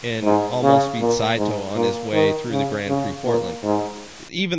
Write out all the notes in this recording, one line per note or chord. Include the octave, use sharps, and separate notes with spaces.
G#2
C#3
A#2
G#2
A#2
D#3
C#3
C#3
A#2
G#2